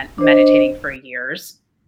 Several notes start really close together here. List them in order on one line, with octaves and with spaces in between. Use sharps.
D4 C5 D#5